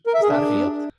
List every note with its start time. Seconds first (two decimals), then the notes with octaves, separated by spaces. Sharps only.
0.07 A#4
0.14 E5
0.22 G#4
0.30 D4